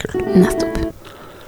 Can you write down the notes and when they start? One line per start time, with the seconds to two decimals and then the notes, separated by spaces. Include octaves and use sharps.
0.14 A3 F#4
0.27 G4
0.40 F#4
0.57 E4